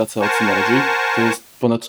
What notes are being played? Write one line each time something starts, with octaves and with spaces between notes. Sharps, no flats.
A#4 C5 F#5 G#5 A5 C#6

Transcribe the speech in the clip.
AC od Synology to jest ponad